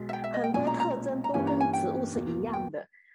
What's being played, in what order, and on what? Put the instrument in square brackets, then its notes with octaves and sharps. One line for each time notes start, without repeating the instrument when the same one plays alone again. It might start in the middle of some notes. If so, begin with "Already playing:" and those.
Already playing: [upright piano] B1 B2 G#3
[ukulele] E5
G5
E5
D#5
G5
[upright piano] B1 A#2 G#3 C#4 [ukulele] G#5
[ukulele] A#5
A#5
A#5
[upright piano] G2 E3 A#3 C#4 G4 [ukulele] G#5
[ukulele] A#5
G#5
G5
[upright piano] E2 B2 A#3
[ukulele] G5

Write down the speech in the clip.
很多特征都跟植物是一样的。